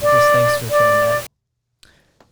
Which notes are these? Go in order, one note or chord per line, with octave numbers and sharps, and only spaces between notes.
D5
D5